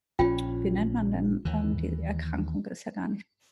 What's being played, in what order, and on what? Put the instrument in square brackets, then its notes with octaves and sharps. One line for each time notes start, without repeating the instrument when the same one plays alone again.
[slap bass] A#1 D#3 C#4 [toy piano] F4 G5
[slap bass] D#2 E3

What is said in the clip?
wie nennt man denn, ähm, die Erkrankung ist ja gar nicht